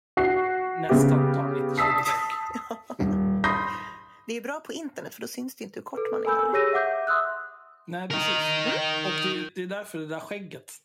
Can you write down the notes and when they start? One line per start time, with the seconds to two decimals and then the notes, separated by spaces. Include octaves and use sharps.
0.17 F#4 C7
0.89 C#3 B3 G4
1.78 A5 D#6 E6 B6 C7
3.00 D#1
3.44 B5 C6 D#6 G6 A#6 C7
5.95 A4 B4
6.25 A4 A#4 G#5 B5 E6 G6
6.53 G4 G#4 C#5 E6 A#6 D#7
6.73 E5 F#5 D6 G6
7.07 E5 C6 D#6 E6 F#6
8.10 D#4 A#4